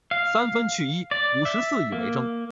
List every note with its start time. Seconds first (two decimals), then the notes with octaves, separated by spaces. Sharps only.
0.11 F5
1.11 D5
1.45 E5
1.92 A#3